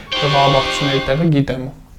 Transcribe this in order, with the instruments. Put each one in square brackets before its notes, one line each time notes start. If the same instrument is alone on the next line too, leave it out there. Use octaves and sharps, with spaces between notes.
[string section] D#4 G4 F#6 [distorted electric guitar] F4 G5 [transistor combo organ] C5 [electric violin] C#6